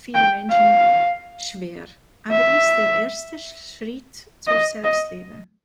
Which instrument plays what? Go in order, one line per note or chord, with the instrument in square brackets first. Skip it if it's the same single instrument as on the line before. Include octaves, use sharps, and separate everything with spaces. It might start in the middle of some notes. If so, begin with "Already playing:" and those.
[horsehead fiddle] G5
F5
E5
D#5
D#5